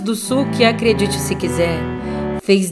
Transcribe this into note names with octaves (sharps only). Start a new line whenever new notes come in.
A2 E3 G3
E2 C#3 G3
E2 B2 F#3 B3
D2 D3 F#3